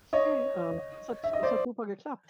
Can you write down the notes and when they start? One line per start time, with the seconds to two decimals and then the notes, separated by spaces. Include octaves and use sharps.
0.13 C#5 D#5
1.24 E5
1.33 D#5
1.43 C5 D5